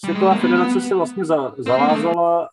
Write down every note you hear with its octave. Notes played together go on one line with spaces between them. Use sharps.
G3
G#3
A3
A#3
B3
B3
C4
A#3
A3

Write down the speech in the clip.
Světová federace se vlastně za, zavázala